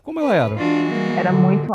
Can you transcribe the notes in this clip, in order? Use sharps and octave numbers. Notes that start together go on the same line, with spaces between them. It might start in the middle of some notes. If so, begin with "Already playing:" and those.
C#4 B4
E3 G#3 D4 F4 F#4
G3 A#3
A#2 D3